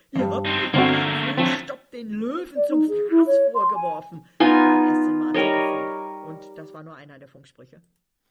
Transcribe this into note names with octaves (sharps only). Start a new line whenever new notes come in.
E2 G2
C4 D#4
G1 D3 A3 A#3 C4 F#4
F3 F#3 A3 C4
D5
D#4
G#4
E4
C#5
C6
G#5
B3 D#4 F4 G#5
G3 A#4 C#5 D#5